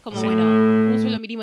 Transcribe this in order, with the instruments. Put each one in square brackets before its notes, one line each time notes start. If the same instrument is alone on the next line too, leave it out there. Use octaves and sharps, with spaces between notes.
[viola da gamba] A2